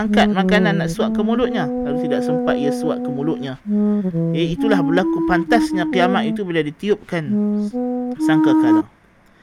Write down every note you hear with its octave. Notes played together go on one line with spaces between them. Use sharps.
G#3
F#3
E3
A3
B3
G#3
F#3
E3
C#4
E4
D#4
D#4
B3
A3
G#3
B3
D#4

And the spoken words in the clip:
angkat makanan nak suap ke mulutnya. Lalu tidak sempat ia suap ke mulutnya. Eh, itulah berlaku pantasnya kiamat itu bila ditiupkan sangka kala